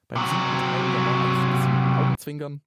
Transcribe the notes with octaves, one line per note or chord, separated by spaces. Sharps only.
C3 F#3